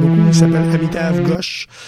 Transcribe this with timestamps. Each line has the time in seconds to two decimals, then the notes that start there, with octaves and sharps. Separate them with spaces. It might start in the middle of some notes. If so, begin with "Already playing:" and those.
Already playing: E3
0.78 F3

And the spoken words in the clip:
beaucoup, il s'appelle Amitav Ghosh,